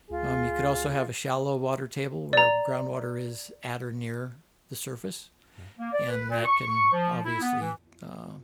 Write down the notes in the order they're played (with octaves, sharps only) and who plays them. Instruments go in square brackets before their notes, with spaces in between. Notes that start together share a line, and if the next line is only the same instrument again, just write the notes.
[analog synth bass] D2 [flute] F4 [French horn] G#4
[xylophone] D5 A#5
[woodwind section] A#3
D5
B4
A#2
C#6
C#6
F3
E4
B3
E3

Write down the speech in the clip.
Um, you could also have a shallow water table where groundwater is at or near the surface, and that can obviously uh,